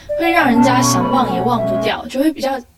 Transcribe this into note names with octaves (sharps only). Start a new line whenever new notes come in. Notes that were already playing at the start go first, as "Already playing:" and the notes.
D5
F#5
B2 A3 C#4 G#5
A5
B5
C#6
C#6
B5
G#5
F#5
G#3 C#4 E5